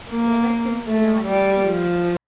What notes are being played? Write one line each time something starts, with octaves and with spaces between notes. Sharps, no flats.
A#3
A3
G3
F3